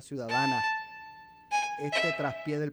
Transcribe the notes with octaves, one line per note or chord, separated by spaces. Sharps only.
A5
G#5
E5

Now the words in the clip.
Ciudadana este traspié del